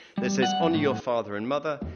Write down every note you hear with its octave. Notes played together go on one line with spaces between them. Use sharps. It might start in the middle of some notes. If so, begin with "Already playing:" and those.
G3
F#5
F2
A2